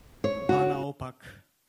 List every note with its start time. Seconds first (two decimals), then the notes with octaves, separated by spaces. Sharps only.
0.24 C#5
0.49 F#4